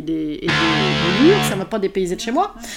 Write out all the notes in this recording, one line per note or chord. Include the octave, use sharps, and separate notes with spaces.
D2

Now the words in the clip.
des et des moulures. Ça m'a pas dépaysé de chez moi.